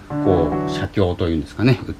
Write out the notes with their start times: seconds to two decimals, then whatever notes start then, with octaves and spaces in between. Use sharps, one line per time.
0.10 D3 D4
0.24 F#4
0.31 E3 E4
0.52 F#3 F#4